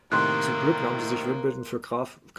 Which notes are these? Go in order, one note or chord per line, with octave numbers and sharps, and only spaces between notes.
A2 C3 D#3 A#3 C6 F#6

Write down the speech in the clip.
Zum Glück nahm sie sich Wimbledon für Graf,